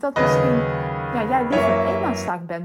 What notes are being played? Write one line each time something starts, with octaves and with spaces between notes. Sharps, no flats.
D#2 C#3 F#3 B4 D#5
F#2 E3 A#3 C#5 E5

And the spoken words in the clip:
dat misschien ja, jij liever een eenmanszaak bent.